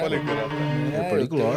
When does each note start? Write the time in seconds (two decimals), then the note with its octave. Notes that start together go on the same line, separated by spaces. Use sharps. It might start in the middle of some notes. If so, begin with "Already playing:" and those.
0.14 D3
0.27 C#3
0.50 D3